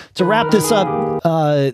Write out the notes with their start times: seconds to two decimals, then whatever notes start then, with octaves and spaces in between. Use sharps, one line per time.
0.19 D#3 B4
0.41 A#4
0.49 D#3
0.64 G#4
0.79 A#3
0.87 G4